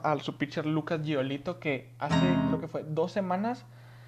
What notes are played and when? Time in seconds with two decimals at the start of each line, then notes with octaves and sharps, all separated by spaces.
2.09 E2 C3 G#3 C#4 G4 A#5